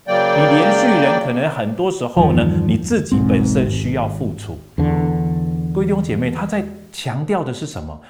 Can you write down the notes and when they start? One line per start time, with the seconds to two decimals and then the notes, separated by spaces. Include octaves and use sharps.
0.08 C#3 F#3 A#3 D5 G5
2.17 E2 G2 D#3 F3
3.12 E1 B1 G#2 C4
3.63 G#1
4.78 E2 D3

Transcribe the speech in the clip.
你连续人可能很多时候呢，你自己本身需要付出。各位弟兄姐妹，他在强调的是什么？